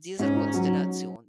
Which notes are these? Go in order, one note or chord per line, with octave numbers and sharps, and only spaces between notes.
G#2 C#4
D#4
F#3